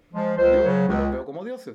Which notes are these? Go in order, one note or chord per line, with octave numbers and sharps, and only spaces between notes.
F3 G#3
C#2 C5
C#3 F#3
C#2